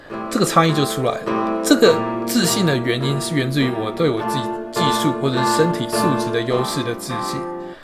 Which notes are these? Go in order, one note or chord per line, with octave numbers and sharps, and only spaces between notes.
A2 G3 C4 E4
A2 G3 C4 E4
A2 G3 C4 E4
A#2 G3 A#3 E4
A#2 G3 A#3 E4
A#2 G3 A#3 E4
A#2 G3 A#3 E4
A#2 A3 D4 F4
A#2 A3 D4 F4
A#2 A3 D4 F4
A#2 A3 D4 F4
G2 F3 C4 G4
G2 F3 C4 G4